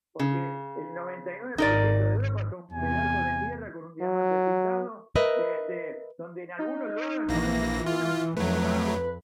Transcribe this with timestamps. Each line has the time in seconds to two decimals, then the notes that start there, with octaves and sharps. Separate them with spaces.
0.19 C#3
1.58 G#1 D#4 A#4 D5
2.73 E2 C3 G#5
4.01 F#3
5.16 A#4 B4 D#5 E5
6.59 D#4
7.29 A#1 E3 A#3 A#6
7.86 F4 F6
8.37 F2 F#3 A3 B4